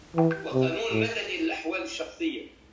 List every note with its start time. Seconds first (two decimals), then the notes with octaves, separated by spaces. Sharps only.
0.16 E3
0.54 C3
0.92 A2